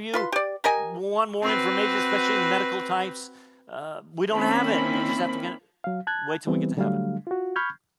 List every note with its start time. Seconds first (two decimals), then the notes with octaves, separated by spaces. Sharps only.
0.14 F4 B4 C6
0.32 G4 D5
0.64 G4 A#4 D#5 G#5
1.42 C4 F#4 B4
4.33 D#3 A#3 C4 C#4 E4 B5
5.84 F#3 F5
6.07 A5 F#6 G#6
6.47 E3 G3 B3 C4
6.77 D3 F#3 G3 A3 D4 F5
7.27 F4 F#4
7.56 B5 C#6 F6 G6 G#6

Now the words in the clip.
you want more information, especially medical types. Uh, we don't have it. You just have to get, wait till we get to heaven.